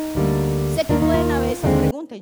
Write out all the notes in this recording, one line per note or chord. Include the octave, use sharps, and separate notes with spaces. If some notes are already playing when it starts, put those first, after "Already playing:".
Already playing: D#4
D2 D3 G3 A#3
D#2 D#3 A#3 D4
D#4
F4
D#2 D3 G#3 C4